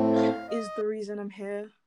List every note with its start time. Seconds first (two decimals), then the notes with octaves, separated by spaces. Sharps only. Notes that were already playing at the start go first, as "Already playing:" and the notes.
Already playing: A2 A3 C4
0.16 F5
0.50 D#5